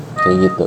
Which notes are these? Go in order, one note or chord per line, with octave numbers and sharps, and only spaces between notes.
D#5